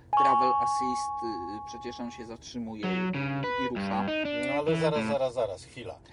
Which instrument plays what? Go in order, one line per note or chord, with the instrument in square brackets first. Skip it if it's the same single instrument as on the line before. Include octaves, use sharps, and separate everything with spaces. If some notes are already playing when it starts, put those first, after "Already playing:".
[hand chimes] G#5 C#6
[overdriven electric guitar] F#3
C#3
B4
G2
D#4
D4
E3
A2